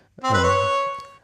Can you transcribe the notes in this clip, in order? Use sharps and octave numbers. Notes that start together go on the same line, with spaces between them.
C4
B4
C#5